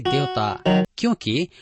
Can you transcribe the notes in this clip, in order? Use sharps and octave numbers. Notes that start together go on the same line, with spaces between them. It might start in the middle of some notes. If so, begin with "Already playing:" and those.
F#4
D#3 F#3